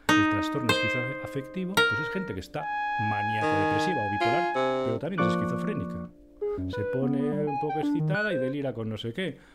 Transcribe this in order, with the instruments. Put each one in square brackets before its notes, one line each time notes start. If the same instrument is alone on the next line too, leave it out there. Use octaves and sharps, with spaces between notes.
[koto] D#4
C5
A#4
[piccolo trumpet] G#5
[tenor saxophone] D#3
F4
C3
[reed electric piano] F3 A#3 D5 C#6 D6 F#6
[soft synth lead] G#4
F#2
B4
B3
B3
G3
G#5
G5
D4
D#3
F#6
C5